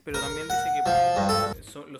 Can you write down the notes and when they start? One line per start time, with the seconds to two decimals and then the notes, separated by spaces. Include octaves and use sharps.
0.14 A#4
0.50 F#5
0.86 F3
1.16 G2
1.29 A4